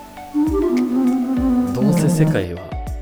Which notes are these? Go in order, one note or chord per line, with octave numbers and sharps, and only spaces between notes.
D4
D#4
G4
F4
B3
B3
C4
B3
C4
B3
C4
B3
C4
B3
G#3
F3
D#3
F3
D#3